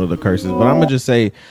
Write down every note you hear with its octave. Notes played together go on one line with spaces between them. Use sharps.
C#4 D#4 A#4
C5
B3 F#4 C5 C#5 F#5 B5
D#4 C5 D5 E5
G5